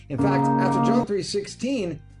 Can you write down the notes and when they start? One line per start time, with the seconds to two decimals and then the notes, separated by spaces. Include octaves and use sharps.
0.18 C#3 A#3
0.42 D#4
0.66 A#3